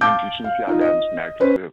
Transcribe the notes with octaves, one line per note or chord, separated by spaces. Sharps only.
F5 A5 D6 G6
F5
D#4 F4 D#5
D#5
C#4 B4 C5